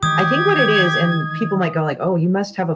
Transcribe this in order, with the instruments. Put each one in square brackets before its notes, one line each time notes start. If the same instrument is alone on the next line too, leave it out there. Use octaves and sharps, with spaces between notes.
[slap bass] D#3 E3 G#3 [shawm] G4 [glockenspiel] D#6 [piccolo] G#6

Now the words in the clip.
I think what it is, and people might go like, "Oh, you must have a